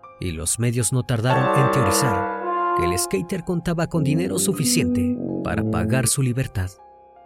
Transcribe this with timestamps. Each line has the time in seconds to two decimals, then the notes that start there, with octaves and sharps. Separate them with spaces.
1.30 C2 F4 G4 C#5 F#5 A5
1.79 B4 F5
2.42 F4
3.94 F2
4.26 G2
4.60 B3
5.15 F#1
5.51 A2